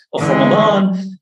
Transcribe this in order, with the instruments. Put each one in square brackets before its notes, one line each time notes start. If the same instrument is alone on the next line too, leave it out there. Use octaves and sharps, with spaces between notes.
[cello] D3 [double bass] E3 [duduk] G#3